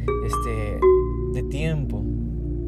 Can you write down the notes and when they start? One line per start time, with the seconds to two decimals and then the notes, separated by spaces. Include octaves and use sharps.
0.08 G#4
0.33 D6
0.82 F#4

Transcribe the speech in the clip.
este, de tiempo